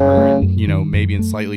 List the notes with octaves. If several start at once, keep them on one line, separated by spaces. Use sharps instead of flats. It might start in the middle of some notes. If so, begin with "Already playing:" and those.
Already playing: F#2 C#3
A3
F#2
D#3
F#2
A3